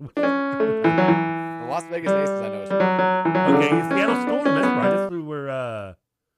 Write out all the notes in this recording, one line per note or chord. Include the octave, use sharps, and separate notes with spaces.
D4
C#4
A3
E3
F#3
E3
G3
G3
F#3
F#3
E3
F#3
C#3
D3
E3
C#4
B3
D4
C#4
C#4
B3
G3